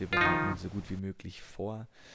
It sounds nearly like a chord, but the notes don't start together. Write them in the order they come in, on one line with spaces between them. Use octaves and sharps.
F4 F3 D#4 D#3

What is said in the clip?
Wir bereiten uns so gut wie möglich vor,